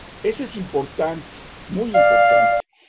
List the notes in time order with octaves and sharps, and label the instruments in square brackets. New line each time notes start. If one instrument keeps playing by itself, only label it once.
[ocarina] D5 [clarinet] F5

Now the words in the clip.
Eso es importante, muy importante.